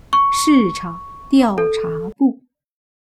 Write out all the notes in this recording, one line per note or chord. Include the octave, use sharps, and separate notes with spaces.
C#6
A4